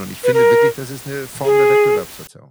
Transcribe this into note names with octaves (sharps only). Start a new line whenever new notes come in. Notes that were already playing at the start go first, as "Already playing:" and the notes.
B4
A#4
G#4